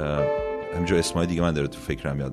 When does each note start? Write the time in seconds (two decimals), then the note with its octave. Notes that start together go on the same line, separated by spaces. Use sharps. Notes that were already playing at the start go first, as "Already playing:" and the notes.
0.17 A4 D5
0.58 A4
1.01 F4